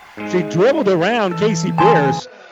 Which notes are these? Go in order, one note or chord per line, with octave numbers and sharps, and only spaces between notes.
G#2 G#3
E3 A4
D2 C#3 G#4 G#5 A5 C6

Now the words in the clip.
She dribbled around Casey Pierce